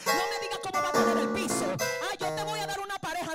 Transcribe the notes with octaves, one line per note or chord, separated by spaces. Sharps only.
A#4 C5 C#5 E5 G#5 A#5
D4
D2 A#3 C#4 D5
A1 F4
B4 C5 E5 D#6
D#3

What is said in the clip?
No me digas cómo va a tener el piso. Ah, yo te voy a dar una pareja.